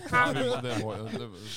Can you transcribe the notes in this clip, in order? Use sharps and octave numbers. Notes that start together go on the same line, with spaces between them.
B3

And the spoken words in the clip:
Ja, vi må, det må, det,